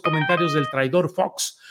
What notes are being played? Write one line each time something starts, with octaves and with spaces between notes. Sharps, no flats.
D#5
A#4
G5
C5
D#5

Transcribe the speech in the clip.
comentarios del traidor Fox,